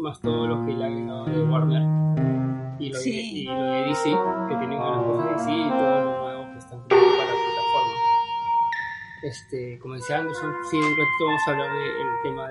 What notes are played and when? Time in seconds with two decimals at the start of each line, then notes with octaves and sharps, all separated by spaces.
0.24 A#2
1.27 D#3
2.17 C3
3.46 C4
3.88 A#4
4.11 F#3
4.25 E4
4.47 A#3
4.76 B2
4.94 A#2
5.18 E4
5.36 A#3
5.69 C4
6.91 F#4 G4 A#4 A5
8.72 A6
9.99 B4
10.33 F4
10.73 C6
11.26 A5
11.58 A#4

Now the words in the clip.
más todo lo que le ha agregado de Warner y lo, de, y lo de DC que tienen buenas cosas de DC y todo lo nuevo que están creando para la plataforma este como decía Anderson sí un ratito vamos a hablar del tema